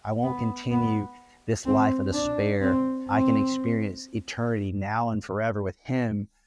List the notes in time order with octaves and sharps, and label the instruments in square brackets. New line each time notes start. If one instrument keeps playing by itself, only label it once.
[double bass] B3
B3
C4
D4
C4
C4